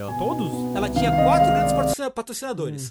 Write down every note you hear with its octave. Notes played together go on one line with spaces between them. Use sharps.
B2 G#5
D#4
B3
C2
D#3 F5
F5
C4 D#5
G#3 F5
C3 D5